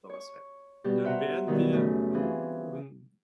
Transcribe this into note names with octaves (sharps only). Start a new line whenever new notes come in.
C#5 C#6
B2 G3 G4
C5 E5 F#5 A#5
B2 D#3 E3 F#3 G3 B3
F#2 C#3 A3
E3 C4 F4 G#4